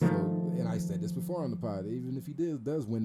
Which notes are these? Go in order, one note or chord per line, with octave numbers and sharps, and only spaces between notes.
D#3 F3 A3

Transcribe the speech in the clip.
So, and I said this before on the pod, even if he did does win